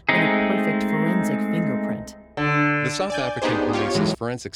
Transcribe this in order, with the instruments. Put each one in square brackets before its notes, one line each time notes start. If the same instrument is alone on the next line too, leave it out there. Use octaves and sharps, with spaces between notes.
[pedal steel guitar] G#3 A3 C4 D#4 G#4
[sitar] D3
[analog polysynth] D5 G#5 G6
B3 D4 D#4 G4 G#4 C5
F4 G4 C#5
A2 E3 F#3 G#3